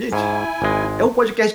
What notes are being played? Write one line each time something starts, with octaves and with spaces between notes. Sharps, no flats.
G#2 E4 G#5
G#1 G#3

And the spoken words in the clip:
gente, é um podcast